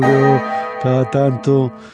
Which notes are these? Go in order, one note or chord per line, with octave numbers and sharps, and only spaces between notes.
A3 B3 D#5 G5 A#6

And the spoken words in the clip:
leo cada tanto,